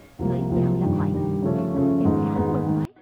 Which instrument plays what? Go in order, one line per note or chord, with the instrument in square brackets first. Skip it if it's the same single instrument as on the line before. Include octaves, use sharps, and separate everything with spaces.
[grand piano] C2 C3 F3 A#3
C2 C3 F3 A#3
G2 D#3 G3
G2 D#3 G3
C#3 F3 A3 C#4
C#3 F3 A3 C#4
G#2 D#3 G#3 B3 D#4
G#2 D#3 G#3 B3 D#4
D#3 G#3